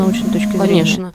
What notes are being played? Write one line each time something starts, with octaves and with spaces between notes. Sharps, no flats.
G#3
A#3
G#3
G#3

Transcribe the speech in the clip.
научной точки зрения. Конечно.